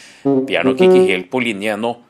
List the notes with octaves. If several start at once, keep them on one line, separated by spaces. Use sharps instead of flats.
C#3
C3
C3
F#3